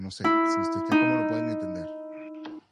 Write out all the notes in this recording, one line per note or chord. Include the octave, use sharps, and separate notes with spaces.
E4
D#4